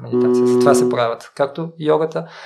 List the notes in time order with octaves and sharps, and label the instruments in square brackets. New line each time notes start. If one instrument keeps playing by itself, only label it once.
[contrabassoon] B2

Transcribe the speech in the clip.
медитация. Затова се правят както йогата,